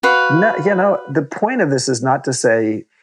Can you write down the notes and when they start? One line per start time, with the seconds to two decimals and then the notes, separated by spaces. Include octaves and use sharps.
0.03 F#4 B4 F5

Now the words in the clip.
no, you know, the point of this is not to say